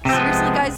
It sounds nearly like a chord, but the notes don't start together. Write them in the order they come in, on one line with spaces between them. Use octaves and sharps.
C3 C4 F3 B3 G#3